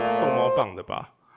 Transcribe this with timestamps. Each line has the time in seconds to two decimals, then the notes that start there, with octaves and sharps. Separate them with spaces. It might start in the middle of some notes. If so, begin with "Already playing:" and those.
Already playing: A#2 A3
0.19 C5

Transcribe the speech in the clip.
逗猫棒的吧？